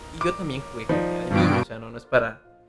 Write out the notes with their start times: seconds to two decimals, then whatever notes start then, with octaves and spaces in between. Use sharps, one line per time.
0.21 D6
0.89 F3 D#4 D5
1.30 G2 B2 D7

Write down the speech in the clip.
Y yo también jugué GTA de niño, o sea, no, no es para,